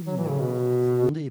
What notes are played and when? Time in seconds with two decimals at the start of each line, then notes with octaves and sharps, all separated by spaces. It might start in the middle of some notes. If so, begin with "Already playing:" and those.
0.07 F#3
0.17 E3
0.28 C#3
0.39 B2